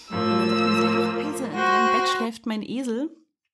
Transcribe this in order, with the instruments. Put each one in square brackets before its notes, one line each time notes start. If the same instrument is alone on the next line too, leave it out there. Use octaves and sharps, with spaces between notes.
[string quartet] A2 F3 A#3 [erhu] E6
[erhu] F#4 [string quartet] C5 G5 A#6